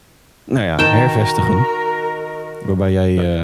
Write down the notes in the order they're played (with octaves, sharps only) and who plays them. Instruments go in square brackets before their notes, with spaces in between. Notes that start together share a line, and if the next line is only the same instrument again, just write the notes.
[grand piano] D#3 [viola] F#4 A#4 [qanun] G5 A5 [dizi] A#5